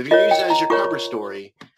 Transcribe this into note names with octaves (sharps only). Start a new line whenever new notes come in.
F4 A#4 C#5 D#5
G5
A#5
F4 A#4 C#5 C#6